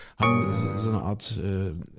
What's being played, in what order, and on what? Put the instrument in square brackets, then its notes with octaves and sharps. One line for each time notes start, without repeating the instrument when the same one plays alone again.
[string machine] G2 [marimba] A#4 C#5 G#5 [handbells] C#6 [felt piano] D#6 C#7 D7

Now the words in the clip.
haben so eine Art äh,